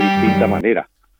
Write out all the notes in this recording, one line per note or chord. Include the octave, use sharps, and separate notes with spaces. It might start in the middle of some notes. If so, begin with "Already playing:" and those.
Already playing: G3 G4
F#2 D#3 F#3